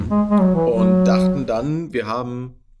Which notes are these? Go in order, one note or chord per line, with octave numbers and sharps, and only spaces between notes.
G#3
G#3
F#3
E3
F#3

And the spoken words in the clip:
Mhm. Und dachten dann, wir haben,